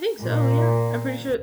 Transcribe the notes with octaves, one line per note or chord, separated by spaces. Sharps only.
A#2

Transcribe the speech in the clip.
think so, yeah. I'm pretty sure.